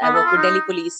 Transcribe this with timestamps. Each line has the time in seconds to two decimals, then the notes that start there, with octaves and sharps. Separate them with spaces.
0.03 B3
0.14 A4
0.25 F4
0.37 D#4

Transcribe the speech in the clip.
I work with Delhi Police